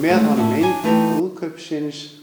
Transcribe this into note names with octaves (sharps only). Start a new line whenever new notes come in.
G#3 A3
A2 C#4 E4 F#4
D4 D#4 G#5
E3 A3 D#4 B4 F5 G5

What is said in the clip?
með honum inn til brúðkaupsins